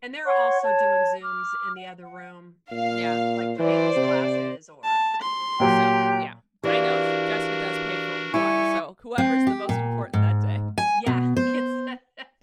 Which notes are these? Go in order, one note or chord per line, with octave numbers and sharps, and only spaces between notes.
C#5 F#5 C6 C#6
C#5 A5
D6 F6
F#5
F#5
A#2 F5
E3 C5 D5
C3
A5
C6
A#2 F#3 G4 G5 A#5
E3 D4 F#4 G4 A#4 D5 F5
G3 E4 G4 A4 G#5 C#6
C4
G4
A#2
G#2
G#5
B2
C5